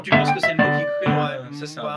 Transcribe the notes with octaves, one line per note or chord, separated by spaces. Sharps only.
D3 B3 E5
G5
E5
D3 B3 D5
D3 B3